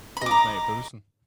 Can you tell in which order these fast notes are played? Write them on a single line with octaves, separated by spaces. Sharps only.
B5 D#5 D6 A#5